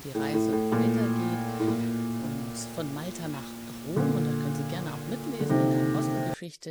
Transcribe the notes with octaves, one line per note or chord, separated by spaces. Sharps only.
A2
A2
A2
A#2
A2
A#2
A#2 D3
D3
C3 D#3